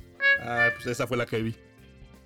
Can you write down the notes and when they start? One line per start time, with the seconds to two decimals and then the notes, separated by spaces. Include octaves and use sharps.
0.22 C#5
0.57 D5